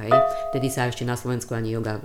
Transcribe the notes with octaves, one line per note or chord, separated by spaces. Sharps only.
G#4 E5 F5 D#6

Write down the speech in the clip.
hej. Vtedy sa ešte na Slovensku ani yoga